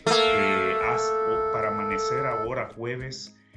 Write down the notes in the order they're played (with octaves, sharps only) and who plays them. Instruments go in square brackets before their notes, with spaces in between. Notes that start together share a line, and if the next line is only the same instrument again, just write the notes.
[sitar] A3 A#3 [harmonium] A4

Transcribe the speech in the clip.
Eh, para amanecer ahora jueves